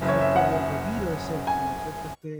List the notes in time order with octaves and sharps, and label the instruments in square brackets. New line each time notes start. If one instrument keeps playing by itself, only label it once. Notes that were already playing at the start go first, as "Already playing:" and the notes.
Already playing: [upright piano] F#1 F#2 C#3 E3 E5
C#5
E5
F#5
G#5